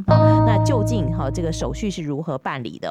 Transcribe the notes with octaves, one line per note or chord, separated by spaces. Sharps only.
A1 D#4